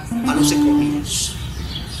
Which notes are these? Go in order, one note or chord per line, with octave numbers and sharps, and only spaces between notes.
A#3
C4
D2 D3 D4
D2 D3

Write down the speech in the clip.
a los escogidos.